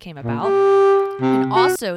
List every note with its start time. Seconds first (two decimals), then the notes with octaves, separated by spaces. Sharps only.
0.23 A#2
0.42 G4
1.21 C3
1.56 F#4